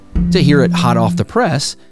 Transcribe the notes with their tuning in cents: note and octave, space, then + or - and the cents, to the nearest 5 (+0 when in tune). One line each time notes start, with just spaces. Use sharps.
F3 -10